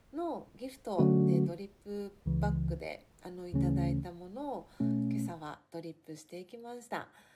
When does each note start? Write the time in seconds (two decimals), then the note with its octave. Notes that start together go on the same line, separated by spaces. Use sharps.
0.98 D3 F#3 A3 C#4 F#4
2.26 C#2 C#3 E3
3.53 D2 C#3 E3 A3 C#4
4.80 B2 A3 C#4